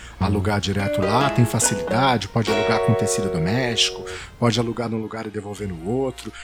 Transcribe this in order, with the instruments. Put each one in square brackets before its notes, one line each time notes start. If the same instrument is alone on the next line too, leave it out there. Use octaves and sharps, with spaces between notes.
[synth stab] F#2
[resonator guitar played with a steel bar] D4
[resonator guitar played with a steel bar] G4 B4 D#5 [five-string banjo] A#4
[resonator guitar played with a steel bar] A2 G#4 E5 [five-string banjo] G#3 E4 F4
[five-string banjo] B3 B4 A#5
F#3 C#5
[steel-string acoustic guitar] F#4 A#4 C5 C#5 E5